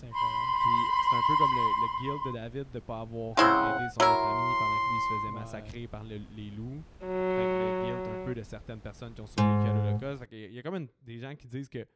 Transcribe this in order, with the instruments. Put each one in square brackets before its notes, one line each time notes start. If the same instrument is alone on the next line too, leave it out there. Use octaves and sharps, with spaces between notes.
[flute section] B5 C6
[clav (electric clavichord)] C#3 C4 [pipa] G#3 E4 C5 [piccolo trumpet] F#5
[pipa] F#3 A#4 [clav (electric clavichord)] E4 [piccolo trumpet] C6
[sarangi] F#3
[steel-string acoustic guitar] G#2